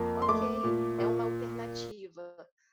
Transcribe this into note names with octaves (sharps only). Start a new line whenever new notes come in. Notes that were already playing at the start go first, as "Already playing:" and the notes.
Already playing: F2 A#3
C6
A3 D6
A#2
A#2